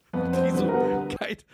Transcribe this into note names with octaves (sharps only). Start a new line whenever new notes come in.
F2 B3 B4
C4 C5
D3 G3 B3 B4
A#4
B3 B4